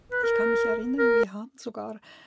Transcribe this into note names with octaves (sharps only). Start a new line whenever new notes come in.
B4
A#4
A#4